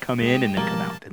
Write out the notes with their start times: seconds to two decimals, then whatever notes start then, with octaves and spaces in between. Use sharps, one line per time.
0.22 G#3 D#5 G5
0.57 B2 F3 G3 G#3 A#3 A5